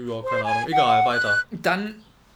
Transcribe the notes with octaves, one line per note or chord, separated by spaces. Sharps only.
C5
G#5
F#5
F#6